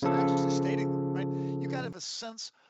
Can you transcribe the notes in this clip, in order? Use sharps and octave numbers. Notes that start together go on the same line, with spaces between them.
C#3 F3 A4